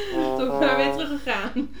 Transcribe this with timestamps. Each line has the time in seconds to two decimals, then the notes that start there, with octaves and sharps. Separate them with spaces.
0.13 C3
0.50 C#3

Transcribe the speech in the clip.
Toch maar weer teruggegaan.